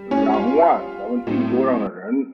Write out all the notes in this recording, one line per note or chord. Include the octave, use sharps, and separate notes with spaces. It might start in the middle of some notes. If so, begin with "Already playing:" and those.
Already playing: G3
C#4
F4
A2 F#3 A3 C4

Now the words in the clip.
两万咱们地球上的人